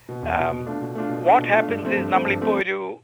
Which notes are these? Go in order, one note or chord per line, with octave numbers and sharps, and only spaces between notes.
B2 B3
E2
B2 B3
B2
A3 D4 F4
B2
A3 D4 F4
B2
A3 D4 F4
B2
A3 D4 F4
G2
F3 A3 C4
G2
F3 A3 C4
G2
F3 A3 C4